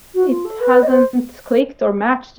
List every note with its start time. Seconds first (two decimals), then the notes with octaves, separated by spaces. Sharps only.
0.14 F#4
0.30 F4
0.45 A4
0.60 B4
0.82 D#5
0.87 C5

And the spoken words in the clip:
it hasn't clicked or matched.